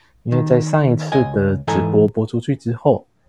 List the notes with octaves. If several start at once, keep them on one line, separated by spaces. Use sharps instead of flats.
D#3
C#2 D#5 G#5
G#2 E3 A4 D#5 G#5 A#5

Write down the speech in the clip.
因为在上一次的直播播出去之后，